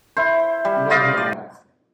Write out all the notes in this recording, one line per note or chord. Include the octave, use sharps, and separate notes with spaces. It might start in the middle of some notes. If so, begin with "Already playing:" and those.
E4 C5
G3
C5 D5 D#5 F5
D5